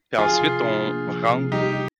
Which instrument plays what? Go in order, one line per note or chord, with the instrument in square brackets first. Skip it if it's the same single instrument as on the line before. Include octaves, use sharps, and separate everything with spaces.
[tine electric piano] F3 [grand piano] F4 G#4
[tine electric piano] C3
D4
A#3
F3
C3
[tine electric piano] G3 [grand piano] D#4 G4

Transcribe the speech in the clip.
Puis ensuite on rentre.